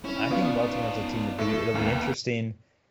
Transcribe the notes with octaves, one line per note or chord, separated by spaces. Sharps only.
C#4 E4
B3 D#4 F4 D5
A2 A4
D#2 A#3 B3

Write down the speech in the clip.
I think Baltimore's a team to beat. It'll be interesting